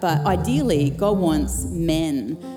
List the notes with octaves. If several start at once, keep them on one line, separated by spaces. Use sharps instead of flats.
D3
E2
D#3
A1
C3
A1
F#3
C2
B1
F2
G1
F#1